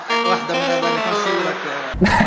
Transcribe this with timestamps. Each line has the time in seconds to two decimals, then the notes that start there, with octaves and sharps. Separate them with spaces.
0.10 A#3
0.24 A#3
0.54 C4
0.61 C#4
0.68 C4
0.82 A#3
0.97 A3
1.11 G#3
1.26 G3
1.39 F#3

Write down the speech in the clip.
واحدة من أذانك ما لك